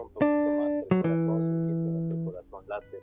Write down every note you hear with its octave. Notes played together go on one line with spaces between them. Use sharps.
D4
F#3
E3